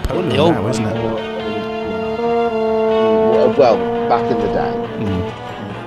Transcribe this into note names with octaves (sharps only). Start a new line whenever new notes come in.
A3
A#3
A3
A#3
A3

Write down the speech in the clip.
Poland the old now, isn't it? or- Mm, Well, back in the day. Mm.